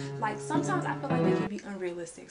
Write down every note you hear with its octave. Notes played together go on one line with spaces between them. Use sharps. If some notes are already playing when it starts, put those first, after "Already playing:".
Already playing: C#3
D3
E3
F#3